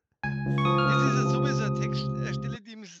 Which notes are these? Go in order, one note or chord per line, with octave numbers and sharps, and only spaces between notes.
C#2 G#5
C#2
C#6
F3 D#6
F6
C#2
D#6
C3
F3